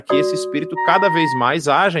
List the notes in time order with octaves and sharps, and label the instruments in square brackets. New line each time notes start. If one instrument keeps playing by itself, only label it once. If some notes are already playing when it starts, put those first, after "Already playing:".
[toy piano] F#4 D5 D#6
[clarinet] A#5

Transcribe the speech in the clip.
que esse Espírito cada vez mais haja